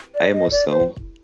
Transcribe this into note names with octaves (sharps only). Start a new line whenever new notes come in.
D5
D#5
D5
C5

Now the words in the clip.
a emoção